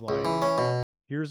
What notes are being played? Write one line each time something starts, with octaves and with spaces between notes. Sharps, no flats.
C#2
E3
C#4
B2